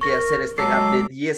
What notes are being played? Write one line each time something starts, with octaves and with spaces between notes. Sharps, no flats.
A#4 C#6 A#6
F#3 G#3 A4 D6 C7